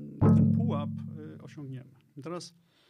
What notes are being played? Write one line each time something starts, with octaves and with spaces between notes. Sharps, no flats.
G#2 D3 F3 F#3 A3